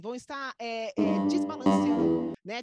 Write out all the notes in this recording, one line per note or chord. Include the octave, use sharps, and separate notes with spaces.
G#2
G2
G2
E2